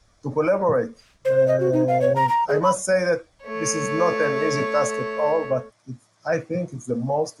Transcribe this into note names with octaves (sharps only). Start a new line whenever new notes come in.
C5
D#5
F#4
D#4
F5
C#5
A#5
A#5
G#4
B5
A3 C#5